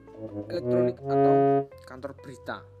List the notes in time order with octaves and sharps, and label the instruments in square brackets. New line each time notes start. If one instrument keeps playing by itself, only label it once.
[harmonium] A2
G#2
A2
B2
C#3